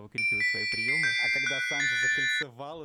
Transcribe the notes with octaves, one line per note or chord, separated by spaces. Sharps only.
D7
B6
D7
C7
G6
F#6
A6
A6